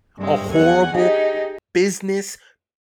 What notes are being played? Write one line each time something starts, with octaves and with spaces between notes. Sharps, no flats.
G2 C3 G#3
E2 F#5 G#5
D#4 G4 G#4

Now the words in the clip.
A horrible business